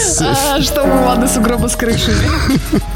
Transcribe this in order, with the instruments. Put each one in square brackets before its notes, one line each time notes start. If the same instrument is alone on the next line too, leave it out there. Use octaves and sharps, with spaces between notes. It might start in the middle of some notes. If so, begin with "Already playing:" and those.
Already playing: [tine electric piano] A#4
D5
[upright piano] D2 C#3 F#3 [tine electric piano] D#5